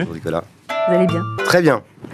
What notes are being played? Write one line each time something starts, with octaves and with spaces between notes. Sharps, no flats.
D4 E4
A2 D6 F6
G3 A3 F4 B4